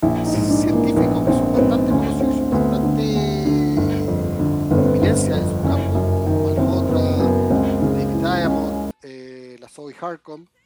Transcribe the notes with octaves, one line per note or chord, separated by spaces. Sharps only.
A#1 E4
D#4
G#2
D4
E3
A#3
A#1 B3
A#1 C4
B3
G#2 C4
D2 C#4
D3 C4
D2 B3
D3
D2
D3
G1
F2
D3
G1 B3
C4
B3
G1
F2
F#1 C#4
F#2
D#3
F#1 C4
F#1 B3
F#2 B3
C#2 C4
C#3
E3
C#2 C#4